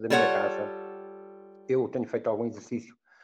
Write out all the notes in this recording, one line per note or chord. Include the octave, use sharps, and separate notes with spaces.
G3 F4 A4 C#5 F#5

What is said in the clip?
da minha casa, eu tenho feito algum exercício.